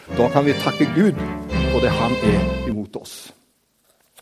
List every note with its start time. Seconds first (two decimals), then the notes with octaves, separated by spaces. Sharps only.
0.09 E2 C#3 F#3 A#3 C#5
0.44 G#2 D#3 G3 A#3 D5
0.80 G2 E3 G3 A#3
1.15 D2 D3 F#3 A3
1.50 C#2 C3 E3 G3 C5
1.85 G#2 D#3 G#3
2.21 C2 C3 F3 A3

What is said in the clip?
da kan vi takke Gud for det han er imot oss.